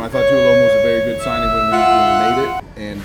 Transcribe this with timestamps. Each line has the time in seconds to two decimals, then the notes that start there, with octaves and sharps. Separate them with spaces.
0.13 C#5
1.20 E5
1.71 F4 F#5